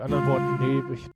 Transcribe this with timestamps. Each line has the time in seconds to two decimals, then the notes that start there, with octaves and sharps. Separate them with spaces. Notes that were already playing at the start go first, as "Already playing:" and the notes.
0.09 C#3 G3 G#3 F4